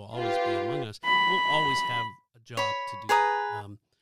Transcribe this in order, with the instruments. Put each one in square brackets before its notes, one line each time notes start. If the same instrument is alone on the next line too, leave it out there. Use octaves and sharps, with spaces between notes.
[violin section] F4 G4 B4
[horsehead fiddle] B5
[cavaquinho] C#5 B5
G#4 B4 A#5 D#6